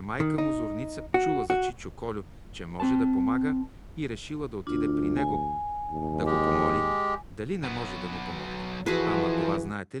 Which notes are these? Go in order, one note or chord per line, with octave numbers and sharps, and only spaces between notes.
D#3
D#4
F#4
F#4
C4 A5
D2 D4 F4
G#5
D#2
G#3 G4
F#3 B3
E3 F3 F#4 G#4 A4 B4